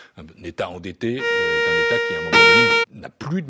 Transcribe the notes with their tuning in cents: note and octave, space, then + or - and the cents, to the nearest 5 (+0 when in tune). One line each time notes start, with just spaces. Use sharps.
A#4 +10
A#4 -10